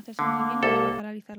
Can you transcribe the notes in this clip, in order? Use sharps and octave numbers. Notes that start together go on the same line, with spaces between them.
D3 A#3
C2 A4